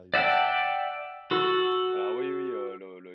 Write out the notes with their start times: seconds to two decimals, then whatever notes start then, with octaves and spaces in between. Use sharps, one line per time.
0.14 D5 E5 F#5 G5 A5
1.31 F#4 A4